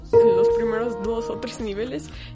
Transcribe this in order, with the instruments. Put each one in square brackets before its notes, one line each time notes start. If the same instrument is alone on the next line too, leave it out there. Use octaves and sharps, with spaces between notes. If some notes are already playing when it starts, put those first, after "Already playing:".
[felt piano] A#4